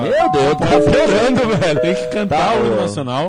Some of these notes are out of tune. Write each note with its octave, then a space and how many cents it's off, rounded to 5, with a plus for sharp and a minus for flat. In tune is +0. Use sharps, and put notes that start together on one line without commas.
F#5 +10 C6 +0
D#4 -35 A4 -40 D5 +0
B4 +5 D#5 +0